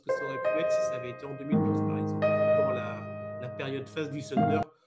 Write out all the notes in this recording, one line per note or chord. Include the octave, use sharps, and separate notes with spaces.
C5
D#5
G#2 D#3
D#5
G#2 D#3 F5